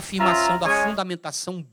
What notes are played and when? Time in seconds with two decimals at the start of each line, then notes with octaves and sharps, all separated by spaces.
0.19 C#4 F4 C5 E5 A#5
0.64 G#3 C#4 G#4 C#5 D#5 G#5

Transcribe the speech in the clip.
afirmação da fundamentação